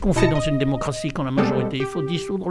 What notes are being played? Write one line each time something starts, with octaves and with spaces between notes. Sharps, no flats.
B2 E4 D#5 A5 A#6 C#7
D#5
G3 G#3 B3 C4 G4 A4
G4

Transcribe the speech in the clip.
qu'on fait dans une démocratie quand la majorité Il faut dissoudre